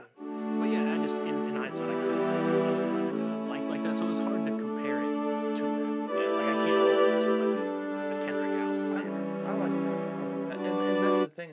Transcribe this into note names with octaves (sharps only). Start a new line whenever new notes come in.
A3 D4 F#4
E3 G3 B3 E4 G4
A3 C#4 E4
A3 D4 A4
A3 E4 G4 B4 D5
G3 D4 A4
E3 G3 C#4
G3 D4 F#4 B4 D5